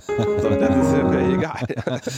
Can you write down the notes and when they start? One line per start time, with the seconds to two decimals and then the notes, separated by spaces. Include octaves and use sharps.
0.09 G#4
0.27 G#3
0.44 C#4
0.62 F2
0.80 D#3
0.98 F#3
1.16 F#3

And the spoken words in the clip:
So, das ist mir völlig egal.